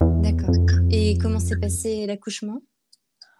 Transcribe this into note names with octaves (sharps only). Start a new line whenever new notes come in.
E2
F2